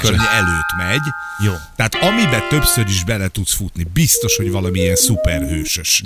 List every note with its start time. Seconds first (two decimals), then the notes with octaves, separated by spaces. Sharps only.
0.17 G#5 A5 D#6 F6 G6
1.94 F4 G4 D5 E5
4.14 A#4
4.40 F4
4.62 A4
4.77 B4
5.02 C4
5.15 D#5
5.31 C#4
5.49 D#4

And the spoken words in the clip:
Karácsony előtt megy. Jó. Tehát amiben többször is bele tudsz futni, biztos, hogy valami ilyen szuperhősös.